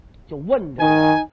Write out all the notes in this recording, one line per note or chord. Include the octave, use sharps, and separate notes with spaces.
D#3 D#4 G#5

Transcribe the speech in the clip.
就问这个